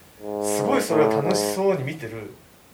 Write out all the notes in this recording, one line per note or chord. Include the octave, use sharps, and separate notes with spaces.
G#2
A2
G#2